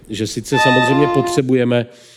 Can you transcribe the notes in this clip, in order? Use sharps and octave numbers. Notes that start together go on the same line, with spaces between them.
D#5 A5
F4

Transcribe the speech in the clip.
Že sice samozřejmě potřebujeme